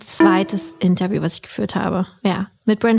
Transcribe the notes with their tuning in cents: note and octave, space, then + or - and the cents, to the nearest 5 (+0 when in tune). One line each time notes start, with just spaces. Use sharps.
E4 -10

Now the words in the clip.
zweites Interview, was ich geführt habe. Ja, mit Brandon